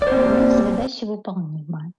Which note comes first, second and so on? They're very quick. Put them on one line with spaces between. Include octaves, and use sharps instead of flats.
D5 C5 C4 A#3 G4